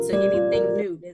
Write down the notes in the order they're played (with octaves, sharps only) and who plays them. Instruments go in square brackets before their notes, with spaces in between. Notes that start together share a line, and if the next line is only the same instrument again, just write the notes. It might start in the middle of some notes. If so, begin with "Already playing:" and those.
Already playing: [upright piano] F4 A#4
[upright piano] G3 [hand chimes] D5
[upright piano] F4
A#4